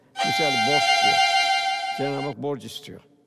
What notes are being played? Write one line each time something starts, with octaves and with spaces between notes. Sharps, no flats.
F5 G5